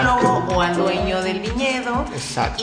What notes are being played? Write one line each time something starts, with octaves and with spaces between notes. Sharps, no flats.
C2 F3 A3 G#4 C5 A#6
B2 F3
C6
D4 F4 C5
G#3 D#5 F5
G#3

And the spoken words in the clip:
enólogo o al dueño del viñedo Exacto.